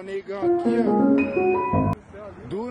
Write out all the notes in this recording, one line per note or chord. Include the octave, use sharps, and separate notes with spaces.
F4
A#3
G#3
C#4
D#7
F#4
B5
G#1